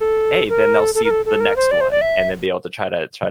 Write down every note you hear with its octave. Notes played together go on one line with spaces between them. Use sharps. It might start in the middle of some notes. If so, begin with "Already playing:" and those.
Already playing: A4
A#4
A4
A4
A#4
A4
A4
A#4
C5
D5
C5
D5
E5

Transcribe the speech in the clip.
hey, then they'll see the next one and then be able to try to try